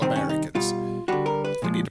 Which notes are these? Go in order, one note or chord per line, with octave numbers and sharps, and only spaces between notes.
C3 D#3 G3 C4
C#4
D#4
B2 G3 F4
D3 G3 F#4
A#4
B4
A#2 F3 G#3